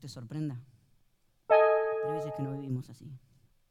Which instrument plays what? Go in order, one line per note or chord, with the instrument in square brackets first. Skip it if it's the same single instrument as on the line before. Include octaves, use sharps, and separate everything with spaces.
[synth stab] A4 D#5 G#5